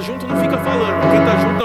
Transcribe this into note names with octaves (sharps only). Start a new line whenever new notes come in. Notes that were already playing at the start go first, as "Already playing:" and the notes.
Already playing: F#1
F#2 C#3 E3
F#1
F#2 C#3 E3